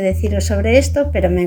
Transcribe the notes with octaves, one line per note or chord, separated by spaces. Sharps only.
E2
D#2